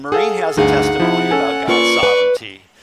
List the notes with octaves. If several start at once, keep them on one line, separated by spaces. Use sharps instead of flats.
G#4 A4 F5 F#5
D2 G2 D#4 G#4 F5 F#5
F3 E4
C#4 A4 G#5
A#3 F4 B4 D5 C#6
B4